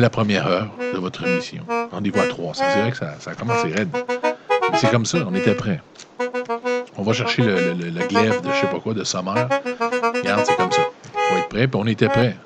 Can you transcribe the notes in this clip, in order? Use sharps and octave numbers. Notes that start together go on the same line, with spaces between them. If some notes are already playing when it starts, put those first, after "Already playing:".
B3
B3
A#3
B3
C#4
A#3
B3
B3
B3 D#4
G#4 B4
F#4 A#4
E4 G#4
C#4 E4
B3
B3
B3
B3
A#3
B3
B3
A#3
B3
B3
B3
A#3
B3
C#4
B3 D#4
C#4
B3
A#3
B3
A#3
B3
B3
B3 D#4
G#4 B4
F#4 A#4
G#4 B4
G#4 B4
C#4